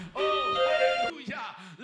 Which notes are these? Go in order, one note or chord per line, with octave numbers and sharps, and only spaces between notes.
G4 D#5
C5 F5
D#5
C5